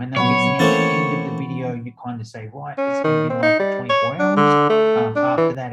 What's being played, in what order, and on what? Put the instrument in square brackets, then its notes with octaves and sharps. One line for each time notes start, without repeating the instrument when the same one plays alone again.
[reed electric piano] A#2 F#3 B3 [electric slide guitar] C#5 [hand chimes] F#5 B5 C#6
[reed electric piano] E3 C#4 A6 [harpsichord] A3 A#3 C4
[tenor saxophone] C#4
D#3
C4
D#4
G3
C#5
D4
D3
A3
D4
E3